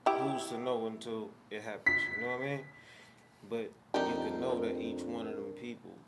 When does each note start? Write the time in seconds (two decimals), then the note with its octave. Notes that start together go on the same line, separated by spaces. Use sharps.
0.06 E4 G4
1.86 B6
3.94 F2 D4 D#4 G4 A#4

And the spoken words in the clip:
who's to know until it happens. You know what I mean? But you can know that each one of them people